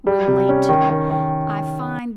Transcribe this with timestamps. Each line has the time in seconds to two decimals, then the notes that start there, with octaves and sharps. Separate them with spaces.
0.07 G3
0.28 C3
0.49 C#4
0.69 D#3
0.89 D#3
1.10 D#3